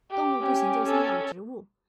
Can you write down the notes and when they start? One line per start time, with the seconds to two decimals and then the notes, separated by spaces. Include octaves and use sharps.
0.10 G4
0.40 C#4 G4
0.84 C#4 A4